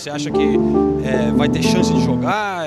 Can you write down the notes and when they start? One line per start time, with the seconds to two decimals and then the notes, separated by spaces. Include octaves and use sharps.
0.13 D3
0.29 D2 G4
0.44 A3
0.54 F4
0.59 D2
0.74 D3 G4
0.89 D2
1.04 A3
1.14 A4
1.19 D2
1.35 B2
1.49 E2
1.64 A3
1.80 E2
1.95 B2